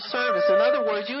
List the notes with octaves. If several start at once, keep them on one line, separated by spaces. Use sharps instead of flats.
D5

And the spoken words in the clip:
service. In other words, you